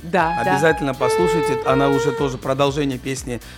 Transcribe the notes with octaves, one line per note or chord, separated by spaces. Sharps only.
G#5
A4
A#4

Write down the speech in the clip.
Да, да. Обязательно послушайте, она уже тоже продолжение песни